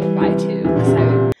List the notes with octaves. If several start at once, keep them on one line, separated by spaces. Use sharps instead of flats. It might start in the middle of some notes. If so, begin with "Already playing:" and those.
Already playing: E3 G3
C3 E3
C3 E3
A#2 D3
C3
A#2
C3